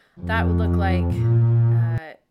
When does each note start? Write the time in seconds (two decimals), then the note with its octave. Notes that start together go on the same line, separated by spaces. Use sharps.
0.20 F2
1.14 A#2